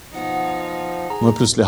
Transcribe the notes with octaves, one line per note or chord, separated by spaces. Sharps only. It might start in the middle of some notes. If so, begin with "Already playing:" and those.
B2 F3 B3 D#4 F#5
G#4 A#5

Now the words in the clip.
når plutselig